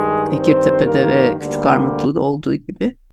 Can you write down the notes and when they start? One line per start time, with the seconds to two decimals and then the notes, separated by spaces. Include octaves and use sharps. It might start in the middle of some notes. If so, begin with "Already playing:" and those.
Already playing: G2 D#3 G#3 G#4
0.32 C4 C5
0.84 A#3 A#4
1.38 D2 D3 G3 A#3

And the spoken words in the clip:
Fikirtepe'de ve Küçük Armutlu'da olduğu gibi.